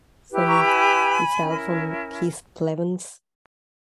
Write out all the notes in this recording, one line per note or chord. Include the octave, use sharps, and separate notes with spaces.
E4 G4 B4
A#5 C#6
G#5 B5
C#4 E4 A#4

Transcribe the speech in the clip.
von die Frau von Keith Clevens,